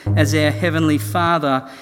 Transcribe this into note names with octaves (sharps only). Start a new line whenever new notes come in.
G#2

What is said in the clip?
as our Heavenly Father